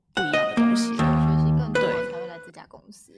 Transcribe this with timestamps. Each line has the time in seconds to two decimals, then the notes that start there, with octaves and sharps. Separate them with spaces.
0.17 F#5
0.33 D#5
0.57 A#3
0.99 D#2
1.75 B4